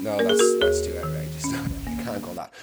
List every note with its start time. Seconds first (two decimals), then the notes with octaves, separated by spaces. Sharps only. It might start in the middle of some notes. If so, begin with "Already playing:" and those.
Already playing: C#4
0.19 A#3 A#4
0.29 G#4
0.39 F#4 A#4
0.61 D#2 G#4 C#5
1.03 D#3
1.44 C#4
1.87 A#3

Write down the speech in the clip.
No, that's, that's too outrageous. You can't call that.